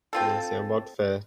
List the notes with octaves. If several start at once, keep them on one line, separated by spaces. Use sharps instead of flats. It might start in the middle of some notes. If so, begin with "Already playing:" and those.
C4 F4 A4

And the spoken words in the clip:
Sim, sim, eu boto fé.